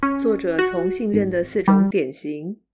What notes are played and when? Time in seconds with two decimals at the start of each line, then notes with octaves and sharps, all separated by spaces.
0.03 C#4
0.59 F#4
1.13 G#1
1.68 G3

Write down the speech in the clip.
作者从信任的四种典型。